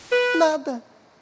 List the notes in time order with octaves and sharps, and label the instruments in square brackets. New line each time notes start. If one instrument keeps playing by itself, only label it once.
[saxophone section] B4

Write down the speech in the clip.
nada.